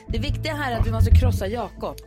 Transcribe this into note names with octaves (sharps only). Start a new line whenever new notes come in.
A2
G#2
A2
A2
G#2
F#2
E2
F#2